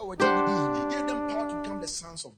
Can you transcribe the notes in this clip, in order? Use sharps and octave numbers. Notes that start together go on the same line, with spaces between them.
D4 G4 C5 F#5